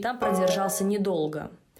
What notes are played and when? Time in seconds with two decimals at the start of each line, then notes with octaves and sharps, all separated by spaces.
0.22 G#4 A#4 C#5 F#5 G#5 C#6
0.50 D#5